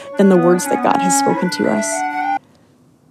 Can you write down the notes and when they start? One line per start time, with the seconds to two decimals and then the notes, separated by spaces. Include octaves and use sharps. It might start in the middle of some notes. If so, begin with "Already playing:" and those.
Already playing: C#5
0.13 D4
0.33 B3
0.46 D5
0.53 D4 C#5
0.65 C#4
0.75 B3
0.85 C#4
1.28 E4 C#5
1.37 D4 B4
1.65 E5
1.93 F#5
2.11 F#5
2.21 G5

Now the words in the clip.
than the words that God has spoken to us?